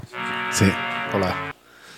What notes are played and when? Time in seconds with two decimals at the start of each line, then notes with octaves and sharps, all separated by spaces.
0.12 B2 F#3 A#3
1.05 F#2 D3 F#3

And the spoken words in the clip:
Sí, hola.